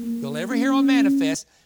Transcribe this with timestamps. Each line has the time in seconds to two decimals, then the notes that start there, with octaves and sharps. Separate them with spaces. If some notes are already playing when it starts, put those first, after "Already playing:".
Already playing: A#3
0.50 C#4